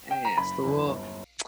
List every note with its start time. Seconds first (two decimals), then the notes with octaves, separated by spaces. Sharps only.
0.11 G5
0.25 A#5
0.37 F#1 B5
0.64 E2 D3
0.89 G1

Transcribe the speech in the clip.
Eh, estuvo